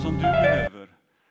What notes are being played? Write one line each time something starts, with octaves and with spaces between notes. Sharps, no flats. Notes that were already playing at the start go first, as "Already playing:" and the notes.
Already playing: F2 C#3 G3
F5
E5
D5